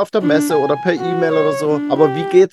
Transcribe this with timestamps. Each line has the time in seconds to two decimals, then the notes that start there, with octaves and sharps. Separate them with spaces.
0.22 D4
0.53 G#5
0.98 F#4
1.32 C#5
1.68 D4
1.99 G4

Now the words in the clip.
auf der Messe oder per E-Mail oder so. Aber wie geht